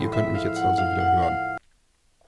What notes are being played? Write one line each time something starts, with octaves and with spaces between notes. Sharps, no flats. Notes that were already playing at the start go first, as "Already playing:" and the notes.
Already playing: A2 F3 G#3
E5
F5
F#5
F5
F#5
F5